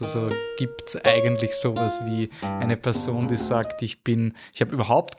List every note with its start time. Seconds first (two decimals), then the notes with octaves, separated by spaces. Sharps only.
0.03 D#3
0.31 A#4
1.06 C#5
1.76 F4
2.42 G2
2.95 G1
3.23 C#2
3.40 D2
3.64 D#5